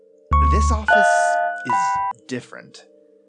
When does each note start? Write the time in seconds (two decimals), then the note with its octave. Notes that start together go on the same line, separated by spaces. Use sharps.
0.31 D2 C#6
0.88 D#5 F5 A5 F#6
1.70 G5 B5